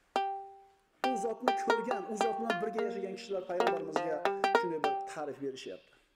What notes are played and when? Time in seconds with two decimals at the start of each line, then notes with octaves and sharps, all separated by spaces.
0.16 G4
1.04 G4
1.48 G4
1.70 A#4
1.91 G4
2.21 G4
2.50 F4
2.79 A#3
3.60 A#3
3.67 G3
3.96 F3
4.25 G3
4.44 G4
4.55 A#4
4.84 G4